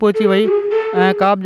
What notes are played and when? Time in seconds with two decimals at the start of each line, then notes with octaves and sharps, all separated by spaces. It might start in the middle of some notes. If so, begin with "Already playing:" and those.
0.15 A4
0.44 F#4
0.48 G#4
0.71 A4
0.94 G#4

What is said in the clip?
पहुची वई ऐं काब